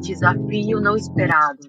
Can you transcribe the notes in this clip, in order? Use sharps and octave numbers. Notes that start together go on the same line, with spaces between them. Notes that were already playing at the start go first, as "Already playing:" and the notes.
Already playing: F2 D#3
C3 D#3 G#3
F2
C3 D#3